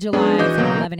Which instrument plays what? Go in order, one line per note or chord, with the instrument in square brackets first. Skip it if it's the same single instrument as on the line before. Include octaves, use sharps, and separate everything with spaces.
[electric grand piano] G#3 B3 C#4 D4 G#4
E3 F#4 D#5 D6 G6
B1 B2 F#3 A#3